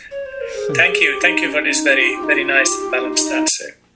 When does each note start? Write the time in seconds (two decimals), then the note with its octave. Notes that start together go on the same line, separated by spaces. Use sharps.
0.11 C#5
0.26 C5
0.41 A#4
0.56 G#4
0.69 G4
0.81 G#4
1.01 G4
1.22 D#4
1.45 C#4
1.68 D#4
1.89 G4
1.99 F4
2.10 G4
2.23 D#4
2.34 F4
2.56 G4
2.79 G4
2.90 F4
3.01 D#4
3.12 D#4
3.24 D#4